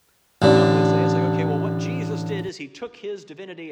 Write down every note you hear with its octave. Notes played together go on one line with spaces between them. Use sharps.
A1 D3